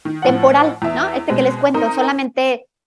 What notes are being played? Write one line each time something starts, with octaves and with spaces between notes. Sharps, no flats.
D#3
A2 F3 F#5
E2 E5
B2 G#3 C4
C4 D#4 A#4 C5